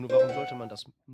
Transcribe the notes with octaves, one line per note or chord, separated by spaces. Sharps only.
C5
E5
F#5